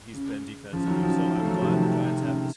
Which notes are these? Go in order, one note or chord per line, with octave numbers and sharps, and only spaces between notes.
C#3
C#3 F3
D#3 F#3
C#3 F3
A3
F#3
F3
C3 D#3
C#3